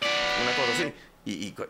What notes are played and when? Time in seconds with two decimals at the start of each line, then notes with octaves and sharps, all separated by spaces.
0.02 B3 D5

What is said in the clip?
una cosa así. Y